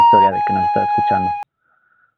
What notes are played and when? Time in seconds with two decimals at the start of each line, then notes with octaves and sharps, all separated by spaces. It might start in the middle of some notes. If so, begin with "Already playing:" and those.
Already playing: A#5
0.31 G#5